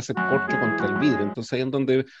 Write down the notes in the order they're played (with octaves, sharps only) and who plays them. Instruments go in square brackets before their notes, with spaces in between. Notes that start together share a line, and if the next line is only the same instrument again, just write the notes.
[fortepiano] F#2 [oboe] F#4
[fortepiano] F#2
[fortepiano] G#3 [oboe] G#4
[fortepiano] E3
[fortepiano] F#2 [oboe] F#4
[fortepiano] F#2
[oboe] G#4
[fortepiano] G#3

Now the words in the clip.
hace el corcho contra el vidrio. Entonces ahí es donde